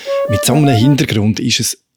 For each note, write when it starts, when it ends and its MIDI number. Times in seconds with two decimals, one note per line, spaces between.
0.08 0.24 73
0.28 0.42 74
0.46 0.57 58
0.62 0.76 77
0.80 0.93 62